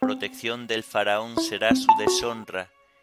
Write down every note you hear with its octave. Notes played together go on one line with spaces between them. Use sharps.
C4
E4
C4
A5
F#4